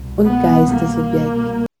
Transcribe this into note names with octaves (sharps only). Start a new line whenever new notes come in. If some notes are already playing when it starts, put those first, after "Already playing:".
Already playing: C2 B2
B3
A#3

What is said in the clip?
und Geistesobjekt